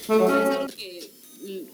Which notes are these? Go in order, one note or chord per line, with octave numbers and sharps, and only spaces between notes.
A3
F#3
C#4